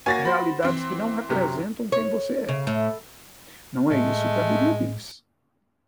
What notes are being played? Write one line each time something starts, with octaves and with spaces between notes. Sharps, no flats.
A#3 F#4 C#5 G#5 A6 A#6
F#4 C5 B5
E3 C4
F#2 C3 F#3
C#5
C#3
A2
A2 G#3 A3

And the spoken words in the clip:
realidades que não representam quem você é. Não é isso que a Bíblia diz.